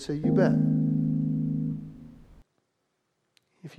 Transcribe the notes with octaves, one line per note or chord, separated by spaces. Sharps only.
D#3 G#3 A#3 C4